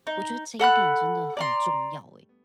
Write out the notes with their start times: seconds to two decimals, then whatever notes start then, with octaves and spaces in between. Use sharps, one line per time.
0.07 D#4
0.59 A4 F#5 B5 F#6
1.37 D5 A#5 C6